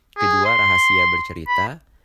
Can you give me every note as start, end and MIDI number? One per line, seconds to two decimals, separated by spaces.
0.18 0.45 68
0.45 1.32 84
1.48 1.64 83